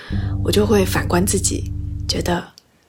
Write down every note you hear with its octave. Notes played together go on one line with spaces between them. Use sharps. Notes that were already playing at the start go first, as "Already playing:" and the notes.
D1 G2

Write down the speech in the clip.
我就会反观自己。觉得